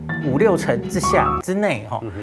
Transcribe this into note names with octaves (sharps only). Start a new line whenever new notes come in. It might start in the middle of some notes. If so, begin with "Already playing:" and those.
Already playing: D#2
E3 A6
C2
G#3
F#3
D2
C#6
D2 D6
D#6
E6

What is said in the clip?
五六成之下之内哈，